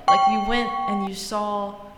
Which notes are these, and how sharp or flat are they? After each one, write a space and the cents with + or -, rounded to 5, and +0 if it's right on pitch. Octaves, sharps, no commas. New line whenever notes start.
G5 -5 C#6 +5